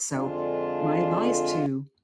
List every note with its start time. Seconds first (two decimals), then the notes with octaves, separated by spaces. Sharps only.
0.11 F2 D3 G#3 D4 F4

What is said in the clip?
So, my advice to